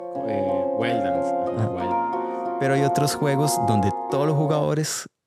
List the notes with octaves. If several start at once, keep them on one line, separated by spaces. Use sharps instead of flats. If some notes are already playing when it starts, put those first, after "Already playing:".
Already playing: F3 C#5
C#3
F3 C4
C#3 F5
F3 C4
F3 D#5
A#3 F4
A#4
F3 F#4
A#3 F4
F3
A#3 F4
F3 G#4
A#3 F4
F#3 F#4
C#4 F4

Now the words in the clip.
como, eh, Wildlands. Ajá, Wildlands. Pero hay otros juegos donde todos los jugadores